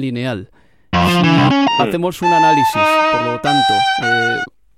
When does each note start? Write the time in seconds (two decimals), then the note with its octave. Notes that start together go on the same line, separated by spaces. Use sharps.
0.94 F2
1.07 F3
1.24 E3
1.37 C2
1.51 C#4
1.67 A#5
2.23 A5
2.76 D#4
3.45 G5
4.03 F#5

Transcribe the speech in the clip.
lineal si hmm. hacemos un análisis por lo tanto eh,